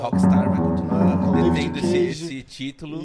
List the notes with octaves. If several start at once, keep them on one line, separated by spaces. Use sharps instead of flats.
F#2
F#2
G2
F#2
E2
G2
F#2
F#2
F#2
E2
G2